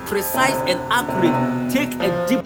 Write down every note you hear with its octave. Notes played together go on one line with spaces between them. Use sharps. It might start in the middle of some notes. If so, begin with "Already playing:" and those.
Already playing: F2
C3
D3
C3
D3
C3
B2
C3
B2
F3